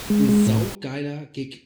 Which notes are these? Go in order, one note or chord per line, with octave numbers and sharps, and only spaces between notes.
G#3
G#3
A2